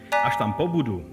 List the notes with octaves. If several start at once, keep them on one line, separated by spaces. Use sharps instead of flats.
D5 G#5 A#5 D6 F#6 B6